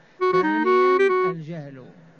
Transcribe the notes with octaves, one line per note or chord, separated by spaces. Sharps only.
F#4
F#4
D#4
F#4
G4
F#4